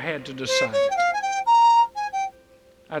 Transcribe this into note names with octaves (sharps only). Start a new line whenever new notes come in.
C5
C#5
G5
F5
G#5
G5
A#5
G#5
G5